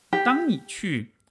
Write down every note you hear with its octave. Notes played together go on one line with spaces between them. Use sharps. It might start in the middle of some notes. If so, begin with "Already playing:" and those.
G4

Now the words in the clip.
当你去